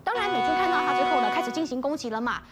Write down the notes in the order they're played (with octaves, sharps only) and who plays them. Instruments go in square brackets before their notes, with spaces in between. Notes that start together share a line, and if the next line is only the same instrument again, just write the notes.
[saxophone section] B3 F#4